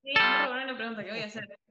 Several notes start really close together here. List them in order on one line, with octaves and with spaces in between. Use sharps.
A4 G3 F4